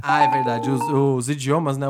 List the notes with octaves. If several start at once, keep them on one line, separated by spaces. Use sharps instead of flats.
D4 G5
A5
D4
A5
A#4
D4
D4 A#5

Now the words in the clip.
Ah, é verdade. Os, os idiomas, né?